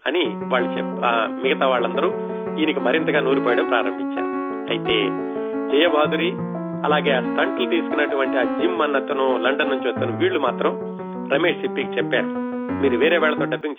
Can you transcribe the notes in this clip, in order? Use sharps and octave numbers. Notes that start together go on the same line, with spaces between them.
F#3
F#3
C4
F#3
A3
C4
C4
F#3
C4
F#3
A3
F#3
A3
F#3
F#3
C4
E3
A3
C#4
F#4
C#4
C#4
C#4
F#4
C#4
A3
E3
F#4
C#4
A3
A3
C#4
E4
E4
F3
A#3
F3
E4
F3
F3
A#3
C#4
E4
A#3
C#4
E4
E4
C#4
C4
A3
A3
C4
A3
C4
A3
C4
C4
A2
A3
A3
F#3
A3
F#3
F#3
B3
D#3
G3
G3
G3
D#3
B3
B3
B3
F#2
B3
G3
B3
D#3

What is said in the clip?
అని వాళ్ళు చెప్ మిగతా వాళ్ళందరూ ఈయనకి మరింతగా నూరిపోయడం ప్రారంభించారు. అయితే జయబహాదురి అలాగే ఆ స్టంట్లు తీసుకున్నటువంటి ఆ జిమ్ అన్నతను లండన్ నుంచి వస్తాను వీళ్ళు మాత్రం రమేష్ సిప్పికి చెప్పారు. మీరు వేరే వాళ్ళతో డబ్బింగ్